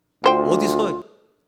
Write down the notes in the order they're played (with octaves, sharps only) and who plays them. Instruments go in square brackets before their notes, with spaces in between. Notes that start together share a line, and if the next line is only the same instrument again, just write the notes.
[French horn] D2 [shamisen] D3 C5 G5 [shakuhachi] F4